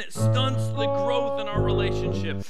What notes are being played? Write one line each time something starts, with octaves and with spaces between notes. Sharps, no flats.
A2
C#4
G#1
G2